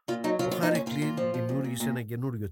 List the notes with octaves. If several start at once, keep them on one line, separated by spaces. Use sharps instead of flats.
A#2 F4
F#3 D#4
F#3 F4
F4
A#2
D#4
A#2 C#4
A#2 F4
A#2
F3
F3
A#2
A#2
A#2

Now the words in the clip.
ο Χάρη Κλίν δημιούργησε ένα καινούριο